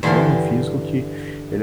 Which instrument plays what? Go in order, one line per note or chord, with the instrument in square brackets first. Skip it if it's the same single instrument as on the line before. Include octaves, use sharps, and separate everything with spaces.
[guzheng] G2 D3 E3 F5 G5 C6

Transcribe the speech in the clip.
tem um físico que ele